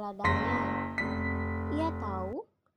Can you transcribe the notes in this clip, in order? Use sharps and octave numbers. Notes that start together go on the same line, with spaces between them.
F#1 F#2 C6 A#6 B6
F1 B6